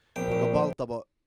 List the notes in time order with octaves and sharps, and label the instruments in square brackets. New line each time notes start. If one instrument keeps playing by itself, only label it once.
[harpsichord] A#1 G5
A#1